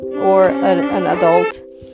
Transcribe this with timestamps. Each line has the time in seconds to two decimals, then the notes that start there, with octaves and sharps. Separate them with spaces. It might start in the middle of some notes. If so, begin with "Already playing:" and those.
0.13 D4
0.48 C#4
0.83 D4
1.16 A4